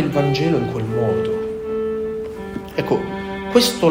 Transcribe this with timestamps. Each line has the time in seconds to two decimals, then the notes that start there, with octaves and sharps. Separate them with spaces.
0.11 G4
0.85 A3
1.60 A3
2.34 G3
2.71 G3